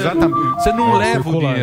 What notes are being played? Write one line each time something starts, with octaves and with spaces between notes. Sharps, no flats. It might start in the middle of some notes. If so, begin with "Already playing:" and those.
E4
D6
F5
A#5
F#4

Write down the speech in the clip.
Exatamente. Você não É, leva o circular, dinheiro.